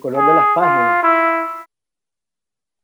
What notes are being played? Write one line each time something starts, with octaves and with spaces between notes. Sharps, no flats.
G#4
F4
E4